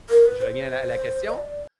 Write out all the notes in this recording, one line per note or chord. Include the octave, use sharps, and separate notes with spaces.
A#4
B4
C5
D#5
D5